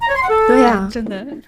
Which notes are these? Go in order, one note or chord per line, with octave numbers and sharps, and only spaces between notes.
A#5
C#5
C6
F#5
A4